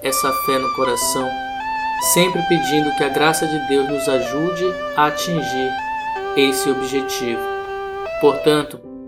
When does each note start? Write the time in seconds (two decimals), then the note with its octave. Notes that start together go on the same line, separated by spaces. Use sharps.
0.09 D6
0.85 B5
1.23 G5
1.61 A5
1.99 B5
2.37 G5
3.12 G5
3.89 E5
4.26 D5
5.02 D5
5.40 G5
5.78 A5
6.16 G4
6.92 G4
7.31 G4
7.67 G4
8.05 E5